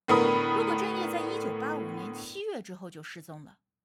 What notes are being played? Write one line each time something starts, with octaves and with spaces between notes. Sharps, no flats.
A2 D3 B3 A#4 B5 D#6